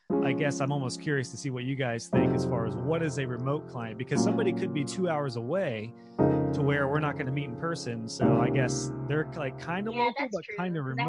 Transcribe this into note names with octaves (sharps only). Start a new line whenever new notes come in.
F3 G#3 C#4
F2 C3 F#3 C4 D#4
A#2 F#3 A#3 C#4
F2 C#3 G#3 D#4 A#4
C#2 C3 D#3 A#3 C#4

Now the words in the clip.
I guess I'm almost curious to see what you guys think as far as what is a remote client because somebody could be two hours away to where we're not going to meet in person. So I guess they're like kind of yeah, local, but kind of remote.